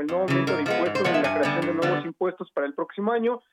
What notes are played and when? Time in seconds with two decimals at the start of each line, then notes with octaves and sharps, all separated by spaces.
0.08 F2
0.28 C#3 E3
0.47 G#2 A#4
0.66 F3 G#3 B3
0.86 G#2
0.95 C5
1.04 F3 G#3 B3 C#5
1.14 E5
1.24 G2 G#5
1.43 D3 G3 B3
1.62 G2
1.82 D3 G3 B3